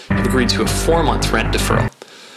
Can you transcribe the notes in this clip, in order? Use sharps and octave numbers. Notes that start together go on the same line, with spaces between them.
G1 G2 G3
F#2
G1
G1
G1
G1
G3
A2 C3 A3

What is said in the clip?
have agreed to a four month rent deferral.